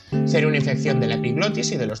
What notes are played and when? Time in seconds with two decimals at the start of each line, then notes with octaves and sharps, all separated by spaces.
0.12 D3 A3 C4 G4
0.87 D#3 A3 D4 G4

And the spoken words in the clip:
Sería una infección de la epiglotis y de los